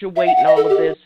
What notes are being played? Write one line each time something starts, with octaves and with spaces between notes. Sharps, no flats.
E5
F#5
F#5
D#5
A4
G4